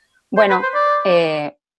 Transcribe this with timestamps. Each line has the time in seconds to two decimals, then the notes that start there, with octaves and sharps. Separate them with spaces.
0.37 C5
0.50 B4
0.62 C5
0.74 D5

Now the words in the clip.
Bueno, eh,